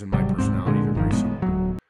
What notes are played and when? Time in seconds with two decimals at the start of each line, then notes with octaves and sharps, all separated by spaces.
0.12 G#1 C3 F#3 G3
0.38 D1 G#2 C4
0.65 A#2 D3 G#3
0.95 G1 D#3 F3
1.12 A2 G#3 B3
1.42 D1 F#3